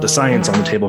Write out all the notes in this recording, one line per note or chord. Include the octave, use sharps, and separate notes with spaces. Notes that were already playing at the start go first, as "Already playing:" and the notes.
Already playing: D#3
F#3
E3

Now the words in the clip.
the science on the table